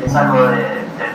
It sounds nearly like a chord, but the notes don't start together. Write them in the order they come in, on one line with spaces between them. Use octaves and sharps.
C#3 C#4 G#3